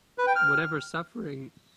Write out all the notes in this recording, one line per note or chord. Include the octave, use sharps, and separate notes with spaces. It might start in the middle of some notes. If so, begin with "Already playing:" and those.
B4
G5
F6